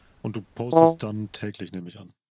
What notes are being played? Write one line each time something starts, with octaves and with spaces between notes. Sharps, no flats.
E3